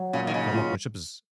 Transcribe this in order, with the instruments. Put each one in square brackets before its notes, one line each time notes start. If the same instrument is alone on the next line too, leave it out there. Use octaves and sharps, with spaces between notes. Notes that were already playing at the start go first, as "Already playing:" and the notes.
Already playing: [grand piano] F#3
[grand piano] A#2 [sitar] C#3
[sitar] D#3
C#3
[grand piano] F4